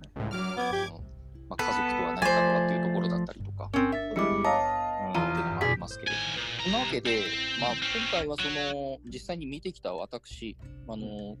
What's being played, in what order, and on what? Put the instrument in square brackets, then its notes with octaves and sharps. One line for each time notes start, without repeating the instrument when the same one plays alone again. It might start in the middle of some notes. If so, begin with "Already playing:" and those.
[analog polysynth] C#2 A2
F#3 D6 F6
[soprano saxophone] B3 [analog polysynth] D6 G#6
[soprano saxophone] G4
[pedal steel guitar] B3 B4 [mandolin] A4
[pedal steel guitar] F3 A3 D5 [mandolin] C5 G#5
[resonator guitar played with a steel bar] C4 C#4 [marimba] A#4
[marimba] D4 A6 [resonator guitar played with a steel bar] E5
[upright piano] G3 G#3 E4 [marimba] D#5 [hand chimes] D6 C#7
[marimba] C#5 A#5 [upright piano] D#5 F5 [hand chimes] A5
[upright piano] F1 E2 D#7 [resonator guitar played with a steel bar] F4
[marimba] F#2 B2 [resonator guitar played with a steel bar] D3 G3 G#4 [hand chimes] B6
[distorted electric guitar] D#2 G#5
A#2
C2 A#5
C4
C4 C#4
F#3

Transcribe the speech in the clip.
うー。ん、まあ、家族とは何かとかっていうところだったりとか、そうだね。うん、っていうのもありますけれども。そんなわけで、まあ、今回はその、実際に見てきた私、あの、